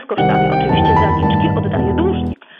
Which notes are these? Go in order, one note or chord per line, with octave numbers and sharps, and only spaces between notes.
C2 C3 D#3 G3 F#5
F#5
G5
F#1 E2 D#3 A5
A5
B5
A1 G2 D#3 A5
E1 E2 B2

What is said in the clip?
z kosztami oczywiście oczywiście zaliczki oddaje dłużnik.